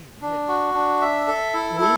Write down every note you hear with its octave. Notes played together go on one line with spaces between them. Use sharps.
D4
F#4
D4
E5
A4
E4
A4